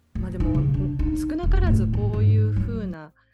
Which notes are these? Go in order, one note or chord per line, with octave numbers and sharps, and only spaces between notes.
A1
D#4
C#3
D4
D#4
E1
A2
B3
G#2
F#3